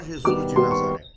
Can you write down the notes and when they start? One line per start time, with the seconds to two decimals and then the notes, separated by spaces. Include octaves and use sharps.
0.24 D#3 G3 B3 D6
0.56 D#3 G3 B3 C6
0.71 C#6